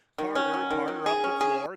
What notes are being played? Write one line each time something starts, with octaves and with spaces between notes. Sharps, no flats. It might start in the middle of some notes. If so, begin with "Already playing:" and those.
D#3
C#4
F#3
D#3
D#3
G#4
C#4
G#4